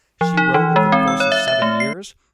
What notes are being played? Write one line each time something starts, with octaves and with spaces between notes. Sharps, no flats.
F3
D#4
E3
G#3
C4
E6
C#5
E5
E5
A3
C7